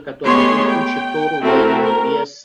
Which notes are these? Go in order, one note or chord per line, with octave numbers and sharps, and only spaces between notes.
G#3 A3 B3 G4 C#5 C6
G5
A3 C4 E4 F#4 A4 A#4
A#4